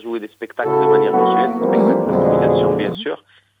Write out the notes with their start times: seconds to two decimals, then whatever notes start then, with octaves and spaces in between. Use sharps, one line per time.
0.64 A2 C#3 E4 F#4 A4
1.12 F#3 A#3 B3 E4 F#4
1.60 E3 F3 G3 A3 A#3 C4
2.06 F2 B2 D3 E3 G#3 A3